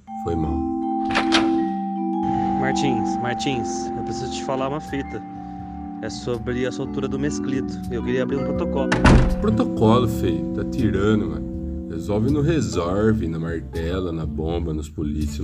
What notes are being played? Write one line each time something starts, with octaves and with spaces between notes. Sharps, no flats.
A3 G5
C4 E4
A3 G5
C4 E4
G3
B3 E4
G#5
G5
G3 F#5
B3 E4 G#5
A3 G5
C4 F4
A3
C4 F4
F#3
A3 D4
F#3 F#5
A3 D4
G#3 F#5
B3 D4 F#4
G#3
B3 D4 F#4
F#3
B3 D#4 F#4
F#3 C5
B3 D#4 F#4
F#3
B3 E4
F#3
B3 E4